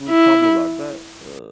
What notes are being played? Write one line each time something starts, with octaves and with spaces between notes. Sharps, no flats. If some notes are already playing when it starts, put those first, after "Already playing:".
E4